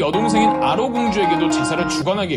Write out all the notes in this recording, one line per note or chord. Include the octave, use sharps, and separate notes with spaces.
D#3 C#4
C#4
C4
A#3
A#3 C#4
D#4
D#3
F4
D#3